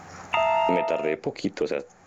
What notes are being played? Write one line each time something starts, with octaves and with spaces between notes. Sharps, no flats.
E5 F5 A5 A#5 D#6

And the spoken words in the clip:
me tardé poquito, o sea,